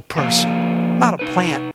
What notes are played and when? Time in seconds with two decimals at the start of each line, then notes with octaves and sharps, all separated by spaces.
0.18 F3 A#3 G4 F5
1.19 D#4 B4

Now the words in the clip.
person, not a plant